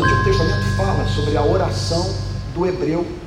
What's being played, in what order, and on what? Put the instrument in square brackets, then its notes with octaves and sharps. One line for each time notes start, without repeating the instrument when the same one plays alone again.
[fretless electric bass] G1 C2 B2 [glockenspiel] C6 G6 G#6